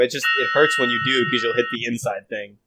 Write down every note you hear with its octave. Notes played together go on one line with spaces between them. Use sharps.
E6 F#6 A#6 E7 F7